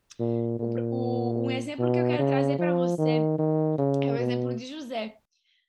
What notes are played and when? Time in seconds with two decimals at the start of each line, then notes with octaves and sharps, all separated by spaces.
0.20 A#2
0.59 A#2
1.79 B2
2.19 C#3
2.59 F3
2.98 D#3
3.38 D#3
3.78 C#3
4.18 B2